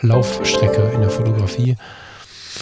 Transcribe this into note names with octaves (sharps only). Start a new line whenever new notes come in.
C2 C5
A4
C3 A3 D4 A4
C5
C2 A4 D5
C3 A3 D4 A4
C5
C3
A3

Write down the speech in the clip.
Laufstrecke in der Fotografie.